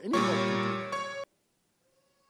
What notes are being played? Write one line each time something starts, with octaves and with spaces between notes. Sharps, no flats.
A#2 G3 A#3 C#5 C#6
C#5 C#6